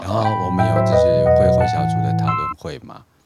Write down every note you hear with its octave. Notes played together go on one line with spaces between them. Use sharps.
A2 G5 B5
F#3
A2 E5 G5
F#3 C5 E5
E2 B4 D#5
B2 F#3
E2 D#5 F#5
B2 F#3
A2 F#5 A5
E3
A2
E3
C6 E6